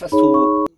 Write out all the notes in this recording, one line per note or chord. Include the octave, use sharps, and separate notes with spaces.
D#4 G#4 C#5 B5
C#6